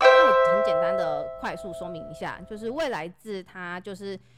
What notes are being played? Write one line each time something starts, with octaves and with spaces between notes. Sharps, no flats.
C5 E5 G5 E6